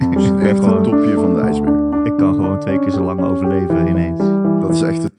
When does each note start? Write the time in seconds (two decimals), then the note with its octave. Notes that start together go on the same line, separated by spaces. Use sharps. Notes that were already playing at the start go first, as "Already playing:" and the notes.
Already playing: F2
0.16 G3
0.42 G3
0.67 A3
0.92 D4
1.17 A3
1.42 D2
1.67 D4
1.93 D4
2.18 D3
2.44 D4
2.69 C#4
2.94 G4
3.18 C#4
3.44 G4
3.70 E3
3.95 E3
4.20 G3
4.45 E3
4.69 E3